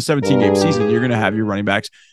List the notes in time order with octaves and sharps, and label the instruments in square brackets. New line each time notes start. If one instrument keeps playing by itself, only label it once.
[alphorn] G2 [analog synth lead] A#4
[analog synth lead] G#4
G4
G#4